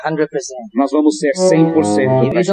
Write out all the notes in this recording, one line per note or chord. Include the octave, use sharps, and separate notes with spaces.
F#3
E3
G#2
C3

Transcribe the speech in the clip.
100%. nós vamos ser 100% If you